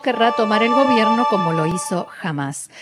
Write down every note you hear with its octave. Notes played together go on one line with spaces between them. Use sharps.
D5 A5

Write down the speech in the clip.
querrá tomar el gobierno como lo hizo Hamas.